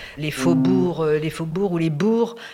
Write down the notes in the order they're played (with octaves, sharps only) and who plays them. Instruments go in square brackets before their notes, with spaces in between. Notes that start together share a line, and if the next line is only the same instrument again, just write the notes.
[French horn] C3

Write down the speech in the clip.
les faubourgs, les faubourgs ou les bourgs